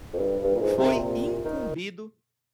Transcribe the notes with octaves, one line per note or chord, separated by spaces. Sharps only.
F2
G2
G2
A#2
G#2
C3
A#2
D#3